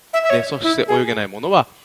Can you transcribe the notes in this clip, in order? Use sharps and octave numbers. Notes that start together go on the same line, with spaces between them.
E5
E5
C#5
E4
G#4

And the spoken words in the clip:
ね、そして泳げない者は、